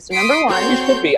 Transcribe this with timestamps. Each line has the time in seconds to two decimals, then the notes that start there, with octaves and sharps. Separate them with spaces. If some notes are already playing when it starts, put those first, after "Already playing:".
0.11 C6 D#6 B6 C7 D7
0.46 C4 F#4 A4 C#5 C6 G6